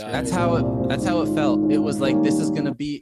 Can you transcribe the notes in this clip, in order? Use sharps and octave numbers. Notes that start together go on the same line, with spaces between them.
C2
A#2 G3 C4
C2
A#2 G3 C4
G#2
D#3 G#3 C#4 F4
G#2
D#3 G#3 C#4 F4
G#2
D#3 G3 A#3 C#4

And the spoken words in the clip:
Yeah. that's how it that's how it felt it was like this is gonna be